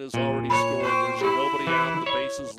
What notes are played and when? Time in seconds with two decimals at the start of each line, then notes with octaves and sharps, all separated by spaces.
0.14 A#2
0.50 C#5 B5
0.83 C5 G5 C#6
1.21 E4 G4 B5
1.67 E3
2.06 C#5